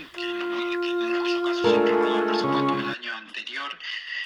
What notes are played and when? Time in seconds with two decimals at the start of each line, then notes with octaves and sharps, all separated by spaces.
0.14 F4
1.64 G#3 A3 D4 A4 A#4
2.44 C#3 G#3 C#4